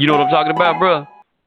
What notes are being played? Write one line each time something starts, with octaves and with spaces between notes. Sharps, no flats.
E5
F#5
B5
G#5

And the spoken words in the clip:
You know what I'm talking about, bro?